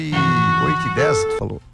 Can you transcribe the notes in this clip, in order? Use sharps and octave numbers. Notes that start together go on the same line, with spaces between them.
G2 E3 F3 F#4
A4